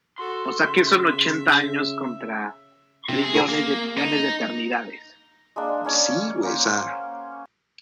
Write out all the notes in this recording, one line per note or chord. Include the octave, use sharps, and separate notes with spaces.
F#4 A4 C6
C#3 E5
C3
G#4
A#3
D#4
G#3 A#3 D4
A#3 C#4 C#5 D5
A#3 C#4 C5 F#5